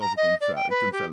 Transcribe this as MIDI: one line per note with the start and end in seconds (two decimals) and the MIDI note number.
0.01 0.13 82
0.17 0.35 75
0.41 0.54 74
0.55 0.69 79
0.70 0.91 71
0.92 1.05 67